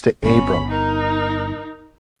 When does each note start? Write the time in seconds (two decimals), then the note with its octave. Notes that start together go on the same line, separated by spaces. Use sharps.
0.23 G1 B3 C#4 B5
0.69 D#4 A#4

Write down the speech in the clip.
to Abram.